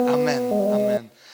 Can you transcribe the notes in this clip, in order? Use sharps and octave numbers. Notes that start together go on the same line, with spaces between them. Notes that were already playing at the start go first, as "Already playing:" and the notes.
Already playing: B3
G#3
G3
G#3